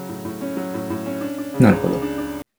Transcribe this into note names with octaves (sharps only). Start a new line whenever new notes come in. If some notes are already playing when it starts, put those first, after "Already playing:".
Already playing: C#3 F#3
A2
A2
C#4
F#3
A2
A2
C#4
D4
D4
C#3
C#2
C#3
D4
D4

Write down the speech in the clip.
なるほど。